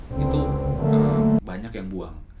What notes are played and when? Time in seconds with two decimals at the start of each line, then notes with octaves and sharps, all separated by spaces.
0.11 C#2 D3 C4
0.76 D3 F#3 A3 A#3